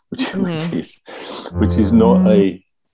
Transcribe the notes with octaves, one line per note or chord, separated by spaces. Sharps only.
F2
F#3